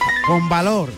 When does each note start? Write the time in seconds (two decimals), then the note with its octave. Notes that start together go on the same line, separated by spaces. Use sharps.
0.01 B5
0.09 A#6
0.16 A6
0.24 C6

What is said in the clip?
Con valor.